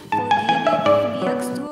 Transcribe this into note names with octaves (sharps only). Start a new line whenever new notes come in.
G#2 A5
G#5
E3 A3 G#5
E5
G#2 D5
F#3 B3